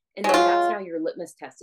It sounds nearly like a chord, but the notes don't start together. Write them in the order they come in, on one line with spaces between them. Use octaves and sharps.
G#3 F#3 F4